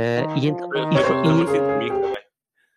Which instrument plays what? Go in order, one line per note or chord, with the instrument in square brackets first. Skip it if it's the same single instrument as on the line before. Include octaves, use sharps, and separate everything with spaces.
[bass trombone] D#3
F3
D#3
[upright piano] C#5
[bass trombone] C3 [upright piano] C5
[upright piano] A#4
[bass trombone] C#3 [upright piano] G#4
[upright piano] G#4
G4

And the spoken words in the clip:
Uh, e então, foi, e, foi, foi parecido comigo também.